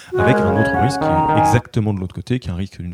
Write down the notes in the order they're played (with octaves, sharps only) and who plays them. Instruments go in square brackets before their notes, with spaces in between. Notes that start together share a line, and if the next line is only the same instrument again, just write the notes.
[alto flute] F#4
[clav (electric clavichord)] G#3
[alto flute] C#5
A#4
[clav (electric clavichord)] C#3
[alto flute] C#5
[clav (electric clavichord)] C#4 [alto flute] F#5
[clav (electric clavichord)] D#3
[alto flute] A#5
[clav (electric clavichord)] D#3
[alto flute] G#5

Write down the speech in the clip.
Avec un autre risque qui est exactement de l'autre côté, qui est un risque d'une